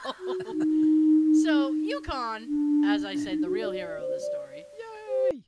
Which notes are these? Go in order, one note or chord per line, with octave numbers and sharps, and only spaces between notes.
F#4
D#4
D4
D4
D#4
F#4
D5
D5
C5
D5
C5